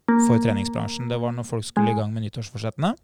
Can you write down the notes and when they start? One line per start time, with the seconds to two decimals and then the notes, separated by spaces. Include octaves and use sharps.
0.08 A#3
1.77 G#3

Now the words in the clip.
for treningsbransjen. Det var når folk skulle i gang med nyttårsforsettene.